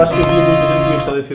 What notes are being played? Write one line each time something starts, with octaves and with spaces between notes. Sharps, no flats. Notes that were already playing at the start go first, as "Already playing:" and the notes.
C#3 E4 F4 D#5